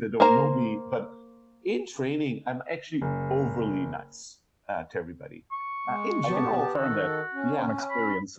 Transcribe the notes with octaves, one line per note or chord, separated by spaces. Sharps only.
A#3 A#4 C5 A#5
F#1
C#6
G#3
B3 G4 A5
D#3 F#4 A4
C#4
B5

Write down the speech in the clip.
that don't know me, but in training, I'm actually overly nice uh, to everybody. Uh, in general, I can confirm that yeah, from experience.